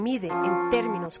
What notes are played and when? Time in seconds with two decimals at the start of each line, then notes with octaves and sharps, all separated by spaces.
0.29 F3 C#4